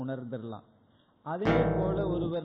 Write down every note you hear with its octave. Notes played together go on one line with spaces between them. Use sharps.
A1 A2 D#3 E3 G3 F5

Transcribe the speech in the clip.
உணர்ந்துடலாம். அதே போல ஒருவர்